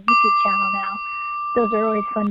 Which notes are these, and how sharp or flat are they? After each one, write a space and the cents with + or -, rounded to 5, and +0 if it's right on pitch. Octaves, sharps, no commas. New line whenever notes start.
D6 +10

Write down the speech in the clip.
YouTube channel now. Those are always fun